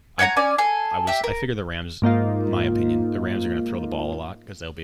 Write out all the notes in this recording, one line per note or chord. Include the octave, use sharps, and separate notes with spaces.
C#5 F#5 G#5 A#5
C#4 D5 G#5
G#4 A4 G#5
G4 E5
A#4
G#2 A#3 D#4 F4